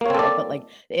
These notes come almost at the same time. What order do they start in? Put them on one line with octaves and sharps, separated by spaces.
A#3 C#5 C4 A4 D5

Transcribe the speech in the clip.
the power, but like the